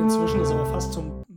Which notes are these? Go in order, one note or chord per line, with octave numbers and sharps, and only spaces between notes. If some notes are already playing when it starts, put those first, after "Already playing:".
Already playing: A3
D2 C3
C2 C3